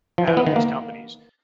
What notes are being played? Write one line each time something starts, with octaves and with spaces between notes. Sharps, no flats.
F3
E3
B3
D#3
A#3